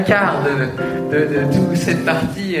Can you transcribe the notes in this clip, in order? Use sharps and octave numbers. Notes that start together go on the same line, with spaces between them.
D3 G3 A#3 E4 C6
A5
A#5
E3 G3 C4 F4 F6
G2 D3 F3 C4 E4 G6
C3 G3 A#3 E6